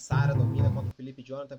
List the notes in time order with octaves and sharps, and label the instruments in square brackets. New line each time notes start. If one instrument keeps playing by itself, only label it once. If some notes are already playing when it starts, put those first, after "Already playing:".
[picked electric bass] B2 D3
A2 C3
G2 B2